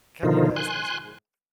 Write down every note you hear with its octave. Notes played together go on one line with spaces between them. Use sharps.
B2 D3 D#3 F3 D#4 F4
G#5 C6 F#6